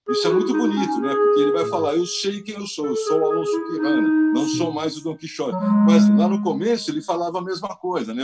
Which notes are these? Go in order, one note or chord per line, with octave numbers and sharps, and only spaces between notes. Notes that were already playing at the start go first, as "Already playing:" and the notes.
G#4
E4
F#4
D#4
C#4
G#4
A4
G#4
G#4
E4
D#4
F#3
G#3